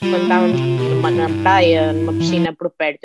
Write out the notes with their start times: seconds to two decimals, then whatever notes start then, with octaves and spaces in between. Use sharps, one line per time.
0.02 G3 F4
0.27 A3
0.52 C3
0.78 B2 G4
0.87 C3
0.97 B2
1.02 F4
1.15 G2
1.27 E4
2.21 E3
2.28 F3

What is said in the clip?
quando estávamos numa, numa praia, numa piscina por perto.